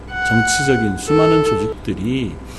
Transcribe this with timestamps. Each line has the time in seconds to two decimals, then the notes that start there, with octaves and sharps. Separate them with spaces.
0.11 F#5
1.07 A4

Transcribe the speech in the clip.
정치적인 수많은 조직들이